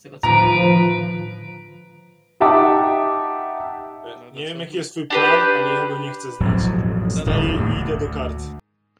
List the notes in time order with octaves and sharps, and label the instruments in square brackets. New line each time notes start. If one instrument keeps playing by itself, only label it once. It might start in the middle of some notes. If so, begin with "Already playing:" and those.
[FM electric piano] A2 D3 D#3 [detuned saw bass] F3 [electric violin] B4 D7 [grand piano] A#5
[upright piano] D#4 G4 E5 F#5 A5 D6
[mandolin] D4 G4 B4
[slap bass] A1 F2 B2 F#3
D1 G1 F2 D3
D2 A2
D2